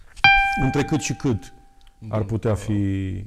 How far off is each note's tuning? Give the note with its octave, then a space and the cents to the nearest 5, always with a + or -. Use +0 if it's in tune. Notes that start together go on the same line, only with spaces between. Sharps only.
G5 +15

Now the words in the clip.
între cât și cât ar putea fi